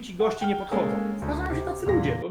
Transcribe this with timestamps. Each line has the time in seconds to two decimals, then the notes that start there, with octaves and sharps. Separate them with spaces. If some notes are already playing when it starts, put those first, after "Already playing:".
0.20 F#5
0.41 G5 F6
0.71 G#3 A#3 C#4 G#4 A4
1.22 D2
1.50 C3
1.86 E2 A#2 A#6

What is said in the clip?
ci goście nie podchodzą. Zdarzają się tacy ludzie, bo